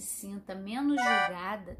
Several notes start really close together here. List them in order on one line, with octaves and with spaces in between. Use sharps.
F#5 B5 D5 G5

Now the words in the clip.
sinta menos julgada,